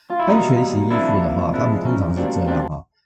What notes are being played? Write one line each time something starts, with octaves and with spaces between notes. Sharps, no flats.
F4
E4
E2 B2 G3 A#3 C#4 D#4
C2 C3 F3 A#3 D4 E4
C2 C3 F3 G#3 D4 E4
C#4 D#4
C#2 B2 G3 A#3 C4 D4
C4 D4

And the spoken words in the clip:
安全型依附的话，他们通常是这样哈，